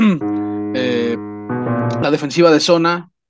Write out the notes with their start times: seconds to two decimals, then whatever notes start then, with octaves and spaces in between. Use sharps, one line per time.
0.21 G#2
1.49 B2
1.66 A#2
1.82 B2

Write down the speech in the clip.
eh, la defensiva de zona